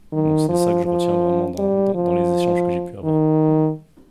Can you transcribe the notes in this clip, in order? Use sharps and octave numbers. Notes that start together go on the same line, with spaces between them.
D#3
F3
F3
G3
F3
D#3